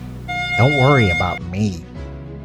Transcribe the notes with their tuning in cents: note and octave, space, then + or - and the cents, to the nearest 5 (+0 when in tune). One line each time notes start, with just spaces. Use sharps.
F5 +35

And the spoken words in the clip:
Don't worry about me.